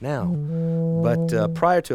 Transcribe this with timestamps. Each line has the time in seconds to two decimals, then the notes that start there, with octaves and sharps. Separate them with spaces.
0.19 F3
0.35 D3
0.49 E3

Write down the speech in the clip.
now. But uh, prior to